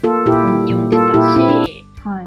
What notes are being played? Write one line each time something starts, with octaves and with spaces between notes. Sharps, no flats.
A#3 F4 A4
A#2 E4 G4
G3
A#2
A#3 F4 A4
A#2 E4 G4
A#2 C4 E4
D4